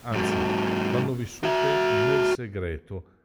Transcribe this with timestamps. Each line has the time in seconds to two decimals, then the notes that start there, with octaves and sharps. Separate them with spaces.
0.12 G#2 F#3
1.43 F#4 E5